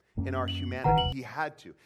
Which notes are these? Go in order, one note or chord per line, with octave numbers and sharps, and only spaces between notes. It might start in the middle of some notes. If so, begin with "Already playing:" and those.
F#2 A#3 C#4
F#7
G#1 D#3 E3 B4 F#5 A#5
E1 C2 F#7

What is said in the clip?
in our humanity. He had to.